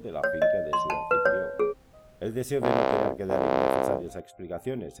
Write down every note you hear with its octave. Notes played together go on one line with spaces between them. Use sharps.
C#5
D#5
C6
A5
B4
C#5
G#4
C2
C2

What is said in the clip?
de la finca de su anfitrión. El deseo de no tener que dar innecesarias explicaciones